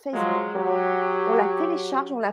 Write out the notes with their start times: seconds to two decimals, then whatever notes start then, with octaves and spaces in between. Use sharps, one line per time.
0.14 F3 F#3 G#3 F4
0.54 F#3 G4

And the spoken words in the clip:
Facebook. On la télécharge, on la